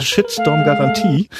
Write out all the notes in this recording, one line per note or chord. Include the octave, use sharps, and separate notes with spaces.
B4
A#4
A3 A4 F5
G#3 G#4
A3 A4